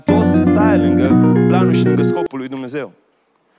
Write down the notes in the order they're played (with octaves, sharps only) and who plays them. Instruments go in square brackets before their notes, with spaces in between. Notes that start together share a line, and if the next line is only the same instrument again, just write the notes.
[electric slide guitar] F#2 F3 B3 D4
D4
D#4
D4 F4
D4 F4
F4
B2 F#3 B3 D#4 F#4
A#4
F4 G#4
F#4 A#4
F4 G#4
F#4 A#4
F4 G#4